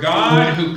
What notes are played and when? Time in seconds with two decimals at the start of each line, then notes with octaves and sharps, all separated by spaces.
0.13 E4
0.23 D#4
0.30 D#3
0.33 E4